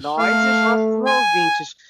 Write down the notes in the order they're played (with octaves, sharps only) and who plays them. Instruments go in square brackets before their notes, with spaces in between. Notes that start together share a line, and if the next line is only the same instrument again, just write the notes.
[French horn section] A3 [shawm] F5
[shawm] G#5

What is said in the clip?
Nós e os nossos ouvintes.